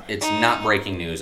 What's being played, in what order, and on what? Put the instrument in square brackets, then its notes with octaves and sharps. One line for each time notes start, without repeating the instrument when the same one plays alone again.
[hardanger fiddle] D#4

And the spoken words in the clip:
It's not breaking news.